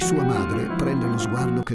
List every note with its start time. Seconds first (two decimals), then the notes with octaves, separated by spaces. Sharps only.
0.01 F3 F#4
0.18 G4
0.35 G#3 C4 F4
0.53 F4
0.70 F3 E4
0.87 F4
1.04 G#3 C4 F4
1.20 F4
1.37 F3 F#4